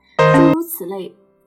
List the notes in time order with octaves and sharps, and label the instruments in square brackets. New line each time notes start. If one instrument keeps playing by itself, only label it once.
[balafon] D#3 [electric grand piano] C5 D#5
[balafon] C#4